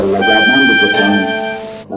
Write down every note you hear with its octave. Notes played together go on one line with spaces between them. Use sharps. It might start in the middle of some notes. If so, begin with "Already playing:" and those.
G5
A3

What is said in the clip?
لگت نندازه پایین و